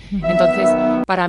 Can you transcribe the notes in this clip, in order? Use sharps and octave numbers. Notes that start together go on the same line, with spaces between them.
D#3 F#3 B3 E5